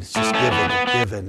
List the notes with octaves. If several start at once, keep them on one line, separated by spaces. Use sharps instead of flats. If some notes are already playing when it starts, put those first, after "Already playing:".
A2 A3
A3 C#4
E3 B3
B3
B3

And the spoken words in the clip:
It's just given, it given.